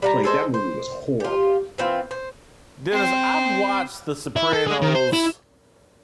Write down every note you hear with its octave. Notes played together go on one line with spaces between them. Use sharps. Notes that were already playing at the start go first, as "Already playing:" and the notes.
G3 F5 A#5
G#4 A4 C5 D#5
C5
F4 G4
E3 C4 F4
C5
C4 C5
E4
A4
G#3
D#3
C5
E4